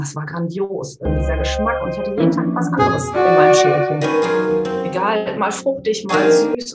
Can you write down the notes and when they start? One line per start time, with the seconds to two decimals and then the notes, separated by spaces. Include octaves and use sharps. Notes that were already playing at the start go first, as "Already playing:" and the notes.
1.05 C#2 C5 D#5 G5
2.18 E3 F3 A#3 C#4 D4
2.79 F#2 B2 G#4
3.14 F#4 D5
4.01 D#3 B3 C#4
4.22 F#2 F4 G#4
4.65 C4
6.09 D#3 A#3 C4 D4 G#4